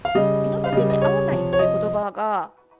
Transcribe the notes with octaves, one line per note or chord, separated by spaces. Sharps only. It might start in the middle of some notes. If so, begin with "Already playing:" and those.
F5
C#3 G3 D#5
F5
C#3 G3 D#5
D#5
C#5
C3 F3
C#5
D#5